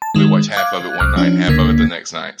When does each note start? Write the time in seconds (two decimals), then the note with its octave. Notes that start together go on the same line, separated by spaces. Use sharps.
0.02 A5
0.15 D#3 G#3
0.57 F5 D6 F#6 G#6
1.00 C2 D6 F6 F#6
1.16 F3 C#4 D4
1.48 C#2 D3 A#3 G#6 B6